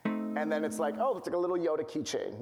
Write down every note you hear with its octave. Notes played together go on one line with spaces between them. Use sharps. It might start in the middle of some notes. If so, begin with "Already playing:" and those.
A3 C4 D#4